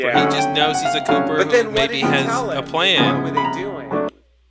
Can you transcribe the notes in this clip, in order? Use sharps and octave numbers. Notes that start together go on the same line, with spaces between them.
D3 F#3 A3 C#4 F#5
G5
F#5
F#5
F5
D3 F#3 A3 C#4 F5
C#3 F3 G#3 B3 G5
C#3 F3 G#3 B3 G#5
B5
A#5
F#3 A3 D4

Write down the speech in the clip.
Yeah. He just knows he's a Cooper But who then, maybe has a plan. What were they doing?